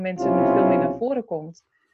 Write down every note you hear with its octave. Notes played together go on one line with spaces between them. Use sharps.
B1 C3 C#4 E4 F4